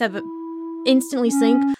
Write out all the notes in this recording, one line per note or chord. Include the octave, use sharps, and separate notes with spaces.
E4
C#4